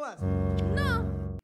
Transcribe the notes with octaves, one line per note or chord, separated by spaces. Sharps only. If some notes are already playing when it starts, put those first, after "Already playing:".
C#2 F#2